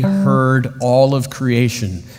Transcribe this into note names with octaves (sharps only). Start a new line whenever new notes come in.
G3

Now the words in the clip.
heard all of creation